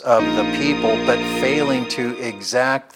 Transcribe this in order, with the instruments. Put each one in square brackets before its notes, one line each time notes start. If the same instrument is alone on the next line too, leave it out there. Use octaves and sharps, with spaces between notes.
[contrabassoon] A#1 [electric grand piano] D#4 [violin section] F4 A#4 D#6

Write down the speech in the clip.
of the people, but failing to exact